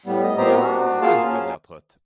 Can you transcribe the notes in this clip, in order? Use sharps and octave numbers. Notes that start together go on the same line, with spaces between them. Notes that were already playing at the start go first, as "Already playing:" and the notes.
A2 G3 B3
D#5
A#2 B3 C4 G4 C5 A#5
F#4
A#3 F4 G#4 F5 A5
C#4